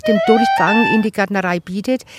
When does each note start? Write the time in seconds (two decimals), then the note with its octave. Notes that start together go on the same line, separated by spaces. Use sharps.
0.04 D#5
0.15 E5
0.25 F#5
0.35 G5
0.57 A#5
0.67 A5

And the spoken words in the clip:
dem Durchgang in die Gärtnerei bietet.